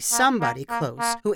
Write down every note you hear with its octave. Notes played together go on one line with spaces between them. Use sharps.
A#3
A#3
A#3
A#3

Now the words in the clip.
somebody close who